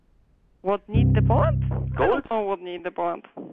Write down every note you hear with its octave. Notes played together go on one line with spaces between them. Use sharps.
C2 G2 C3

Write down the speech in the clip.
What need the Poland? I don't know what need the Poland.